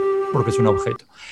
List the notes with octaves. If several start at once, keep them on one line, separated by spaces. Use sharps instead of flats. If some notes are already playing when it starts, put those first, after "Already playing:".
Already playing: G4
G4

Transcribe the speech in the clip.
porque es un objeto.